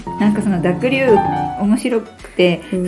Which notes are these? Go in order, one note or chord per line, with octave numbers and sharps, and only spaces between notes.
F2 A#5
D3
F2
D3
F2
D3
F2 A5
G5
D3 G#5
F#5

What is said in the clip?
なんかその濁流面白くて、うん。